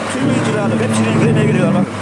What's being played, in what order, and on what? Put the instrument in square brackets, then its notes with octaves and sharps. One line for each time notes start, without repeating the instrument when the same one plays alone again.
[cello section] A#2 [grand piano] D3 F#3 A#3 D#4
[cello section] A2
[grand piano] C3 D#3 F#3 A#3
[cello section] G2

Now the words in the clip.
Tümü icralık. Hepsini yüklemeye geliyorlar bakın.